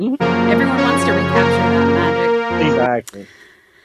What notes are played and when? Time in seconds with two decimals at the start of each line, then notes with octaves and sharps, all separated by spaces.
0.20 F#2 C#3 F3 A#3 A#4
0.77 C#4 C#5
1.34 A#3 A#4
2.50 F2 F3 A#3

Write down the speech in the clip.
Mm-hmm. Everyone wants to recapture that magic. Exactly.